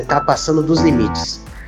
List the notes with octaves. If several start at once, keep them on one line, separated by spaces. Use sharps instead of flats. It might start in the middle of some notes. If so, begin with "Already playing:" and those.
E6
E2